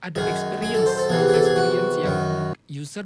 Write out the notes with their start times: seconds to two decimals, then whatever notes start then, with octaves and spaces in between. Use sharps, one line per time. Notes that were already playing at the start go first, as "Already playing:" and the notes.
0.16 F#2 D#3 G#4
0.62 G#4
0.74 A4
0.86 C5
0.97 A4
1.09 E2 C3 E3 G#4
1.28 G#4
1.33 A4
1.45 G#4
1.56 F#4
2.04 F#2 D#3